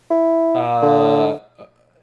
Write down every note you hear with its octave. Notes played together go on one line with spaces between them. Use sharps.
E4
D3